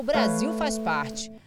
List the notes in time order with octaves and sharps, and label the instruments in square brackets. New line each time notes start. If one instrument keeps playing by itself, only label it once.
[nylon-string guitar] A3 [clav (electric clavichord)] B4 C#5 F5